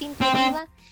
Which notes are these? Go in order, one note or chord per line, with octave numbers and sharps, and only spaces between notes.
C4
C4